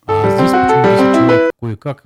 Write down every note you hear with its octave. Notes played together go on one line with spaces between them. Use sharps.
A4
G3
C4
F#4
A4
G3
C4
E4
B4